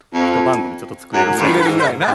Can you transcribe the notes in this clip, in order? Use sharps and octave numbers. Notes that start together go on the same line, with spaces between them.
F2
F#2
G2
G#2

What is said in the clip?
一番組ちょっと作れるぐらい。作れるぐらいな？